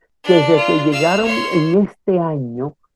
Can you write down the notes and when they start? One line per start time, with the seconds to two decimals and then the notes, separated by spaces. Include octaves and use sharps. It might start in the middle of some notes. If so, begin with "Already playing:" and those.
0.24 D4 D5
0.56 F4
0.92 F5 E6
1.23 C#5 C6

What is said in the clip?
que desde que llegaron en este año,